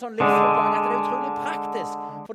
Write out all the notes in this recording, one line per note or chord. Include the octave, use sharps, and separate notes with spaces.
D3 G#3